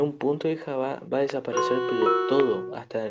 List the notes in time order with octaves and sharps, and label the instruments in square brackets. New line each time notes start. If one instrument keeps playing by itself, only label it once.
[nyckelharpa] F#4 [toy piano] B4 C6
[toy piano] F4 A#4